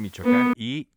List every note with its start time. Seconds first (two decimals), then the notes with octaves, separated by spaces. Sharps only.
0.24 B3